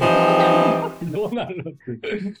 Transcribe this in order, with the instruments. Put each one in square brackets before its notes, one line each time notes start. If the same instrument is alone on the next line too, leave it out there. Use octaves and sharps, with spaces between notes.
[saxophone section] E3 F3 G3 C4 D#4